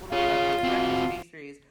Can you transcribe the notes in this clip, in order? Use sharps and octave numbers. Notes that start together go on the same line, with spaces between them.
F4 G#4 C#5
C4 F#4